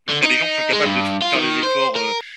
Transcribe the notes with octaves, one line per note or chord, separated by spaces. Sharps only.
D3
D#4
G#3
G2
F4
D#3
C5
A#4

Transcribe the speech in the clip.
Donc, tu as des gens qui sont capables de faire des efforts euh,